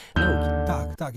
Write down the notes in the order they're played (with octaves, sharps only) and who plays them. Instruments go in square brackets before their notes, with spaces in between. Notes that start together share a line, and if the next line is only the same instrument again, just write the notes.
[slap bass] D#2 [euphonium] D3 [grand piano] G6